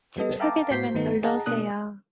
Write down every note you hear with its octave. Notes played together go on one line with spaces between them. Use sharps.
G3 B3 A4 D#5
E5 F5 G5 A5 A#5 D6
A2 F#4 C5 G6 B6 C7
G2 D#3 A3 B3 D#4
G#4 D#5 F#5 A5 A#5
B2 A#3 D4 D#6 F#6